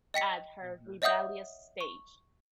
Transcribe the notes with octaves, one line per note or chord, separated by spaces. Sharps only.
D#5 G5 B6 C#7
C#5 D#5 E5 F#5 D#6 G6
C#6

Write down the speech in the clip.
at her Mhm. rebellious stage.